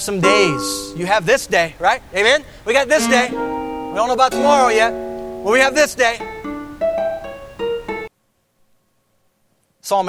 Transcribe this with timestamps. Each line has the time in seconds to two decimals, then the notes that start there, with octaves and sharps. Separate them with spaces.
0.23 D4 G4 B4 C6
2.96 A#3
3.28 C4 D#4 A#4
4.31 A#3 F#4 C#5 E5 G#5
6.20 A4
6.44 D4
6.81 E5
6.98 G5
7.24 C#5
7.59 A#4
7.88 A4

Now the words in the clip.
some days. You have this day, right? Amen? We got this day. We don't know about tomorrow yet, but we have this day. Psalm